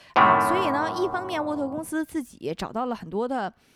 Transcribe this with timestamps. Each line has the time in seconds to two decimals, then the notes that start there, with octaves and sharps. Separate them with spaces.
0.16 F#2 A2 C3 D#3 A3